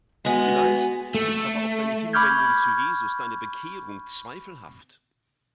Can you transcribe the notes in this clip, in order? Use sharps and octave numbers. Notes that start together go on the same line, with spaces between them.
G#3 B3 F#4 G#5
A3
B5 C#6 D6 F6 G6 G#6